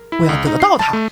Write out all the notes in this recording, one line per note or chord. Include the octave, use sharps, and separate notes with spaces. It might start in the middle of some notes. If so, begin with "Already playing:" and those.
E4
C#2
D#4
C7
A5
A3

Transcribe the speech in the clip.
我要得到他。